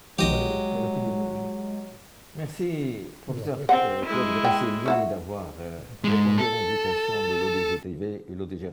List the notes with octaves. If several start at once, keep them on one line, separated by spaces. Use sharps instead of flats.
B1 D#3 F3 F#3 G#3 G4 D#5
C4 F#5
G#3 E4
G5
A3 E4 F#4
G#2 G#3
A4